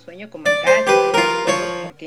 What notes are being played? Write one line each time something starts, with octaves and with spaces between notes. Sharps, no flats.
D5
C5
G4 B4
F4 A#4
F3 C#5